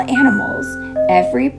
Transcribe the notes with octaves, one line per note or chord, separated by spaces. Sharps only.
F#6
D#5